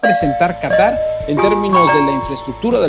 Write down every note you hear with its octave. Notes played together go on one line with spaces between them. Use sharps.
D5 F5
D5 D#5
F4 G4 G#5 D#6
G5 B5 C#6
D5 A#5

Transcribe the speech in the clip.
presentar Qatar en términos de la infraestructura, de